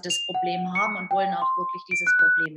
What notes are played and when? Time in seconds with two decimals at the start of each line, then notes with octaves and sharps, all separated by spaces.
0.10 F7
0.34 F#5
0.75 C#7
1.11 G5
1.42 C6
1.91 D7
2.07 F#6
2.19 F#6